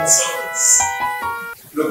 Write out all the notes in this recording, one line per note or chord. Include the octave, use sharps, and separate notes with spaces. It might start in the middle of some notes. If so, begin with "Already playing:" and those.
Already playing: C#5 E5 G#5
B4
G5 A#5
G#5 B5
A#4 A#5 C#6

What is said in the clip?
nosotros. Lo